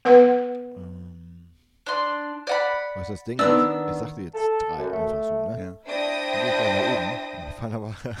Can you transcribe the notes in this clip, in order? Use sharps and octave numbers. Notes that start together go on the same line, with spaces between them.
B3 B4 F#5
D4 C6
D5 F#5 B5
D#3 B3 D4 E6
A4
F#2
A3
D4 E4 C5 G5 D#6 A#6